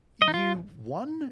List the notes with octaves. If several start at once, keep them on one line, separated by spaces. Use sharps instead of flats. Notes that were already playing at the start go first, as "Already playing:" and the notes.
D#5
D#4
F4